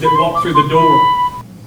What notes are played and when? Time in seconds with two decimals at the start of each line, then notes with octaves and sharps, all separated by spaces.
0.05 B5
0.15 C6
0.35 D6
0.55 C6
0.74 B5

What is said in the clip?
that walk through the door.